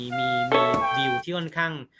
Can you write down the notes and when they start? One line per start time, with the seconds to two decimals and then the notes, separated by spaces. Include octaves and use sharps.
0.11 F5
0.52 A4 C#5 E5
0.82 G5